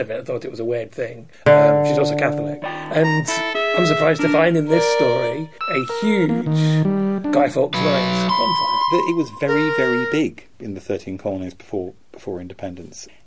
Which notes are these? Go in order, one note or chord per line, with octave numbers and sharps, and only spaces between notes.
D3
D#3 D5 G5
A#5
E4 A4
G#4 E5
D4 A#4
A#4 D5
E6
A#4
A#3
D#3
G3
D4
F#3 B4
B5 C6
A#4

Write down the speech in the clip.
of it. thought it was a weird thing. Um, she's also Catholic, and I'm surprised to find in this story a huge Guy Fawkes Night bonfire. It was very, very big in the 13 colonies before before independence.